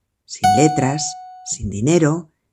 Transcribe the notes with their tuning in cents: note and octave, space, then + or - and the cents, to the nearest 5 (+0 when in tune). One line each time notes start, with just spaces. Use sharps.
F#5 -5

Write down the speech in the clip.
sin letras, sin dinero,